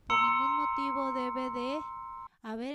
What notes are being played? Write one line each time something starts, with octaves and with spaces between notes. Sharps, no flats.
A#5 C6 E6 C#7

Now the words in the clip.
por ningún motivo debe de haber